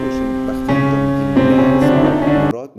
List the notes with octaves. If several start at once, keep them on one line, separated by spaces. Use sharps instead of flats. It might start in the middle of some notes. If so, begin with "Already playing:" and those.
Already playing: C3 C4
C#3 C#4
C3 C4
C#3 C#4
D3 D4
E4
D#3 D#4
C#4
D3 D4